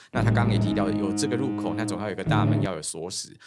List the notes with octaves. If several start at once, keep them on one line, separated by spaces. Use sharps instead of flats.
G#1 A2 C3 G3
G#2
A2 D3 D#3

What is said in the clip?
那他刚刚也提到，有这个入口，那总要有一个大门，要有锁匙。